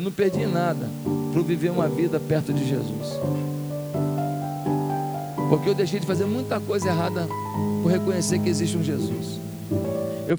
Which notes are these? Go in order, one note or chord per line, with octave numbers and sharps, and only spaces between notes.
C#5
D3 G3 A#3 D4 C5
D3 G3 A#3 D4
A#4
D3 G3 A#3 D4 B4
D3 G3 A#3 D4
D5
C#5
D3 G3 B3 D4 C5
D5
D3 G3 B3 D4 E5
F5
G5
D3 G3 B3 D4 G#5
G5
F5
D3 G3 B3 D4 B5
G#2 D#3 G#3
G#2 D#3 G#3 B5
A#5
B5
A5
G#2 D#3 G#3 A#5
E5
G#2 D#3 G#3
A2 E3 G3
A2 E3 G3 D5
C#5
D5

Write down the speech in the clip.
não perdi nada por viver uma vida perto de Jesus. Porque eu deixei de fazer muita coisa errada por reconhecer que existe um Jesus. Eu